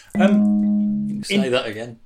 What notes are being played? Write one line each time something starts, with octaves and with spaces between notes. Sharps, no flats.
G#3
D#4
G#3
C#3